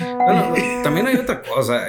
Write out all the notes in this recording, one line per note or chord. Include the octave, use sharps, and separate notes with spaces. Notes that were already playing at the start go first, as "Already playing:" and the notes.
Already playing: B3
F#5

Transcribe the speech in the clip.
Bueno, también hay otra cosa.